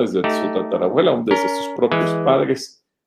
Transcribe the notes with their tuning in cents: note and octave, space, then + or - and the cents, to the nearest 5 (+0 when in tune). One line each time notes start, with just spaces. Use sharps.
A3 +0 D#4 +0 G4 -20
C#4 +30 A#4 +0
E3 +0 G#3 +0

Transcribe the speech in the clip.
Desde su tatarabuela, aún desde sus propios padres,